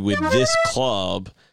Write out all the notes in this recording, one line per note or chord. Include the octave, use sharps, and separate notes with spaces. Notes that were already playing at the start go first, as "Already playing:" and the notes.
D5
D#4
C5
D#5
E5